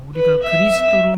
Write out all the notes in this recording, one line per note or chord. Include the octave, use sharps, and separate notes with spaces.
B4
E5
E5